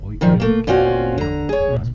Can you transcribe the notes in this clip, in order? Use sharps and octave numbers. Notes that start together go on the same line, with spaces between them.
A#2 D#3 F3
A3 A#3
A#2 C4 C#4 F4 F#4
D3 A#5
G#4 C#5